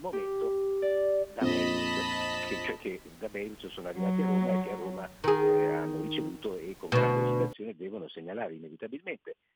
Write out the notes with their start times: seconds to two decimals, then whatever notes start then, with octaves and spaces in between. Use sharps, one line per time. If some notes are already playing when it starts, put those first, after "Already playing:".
0.13 G4
0.82 D5
1.41 A#1 F2 D#5 A5 B5
3.96 F#3
5.24 D#3 G#4
6.92 D2 B2